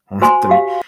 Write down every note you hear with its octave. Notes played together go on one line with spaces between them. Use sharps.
F#4 C5 G#5 C6
F#4 G4 F5